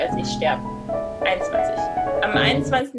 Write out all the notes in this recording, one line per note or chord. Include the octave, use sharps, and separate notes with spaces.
F#5
C#2 B2 G#3 G#5
G#5
B5
B5
E5
D5
D5
D5
E5
F#5
G#5
F#5
C#5
D5
F#1 E2 D3 C#5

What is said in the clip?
als ich, sterben. 21. Am 21.